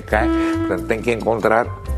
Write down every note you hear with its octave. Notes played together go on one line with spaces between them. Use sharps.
E4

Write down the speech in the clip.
quem. Portanto, tenho que encontrar